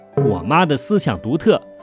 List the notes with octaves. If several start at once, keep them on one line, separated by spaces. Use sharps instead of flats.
C#3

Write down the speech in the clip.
我妈的思想独特，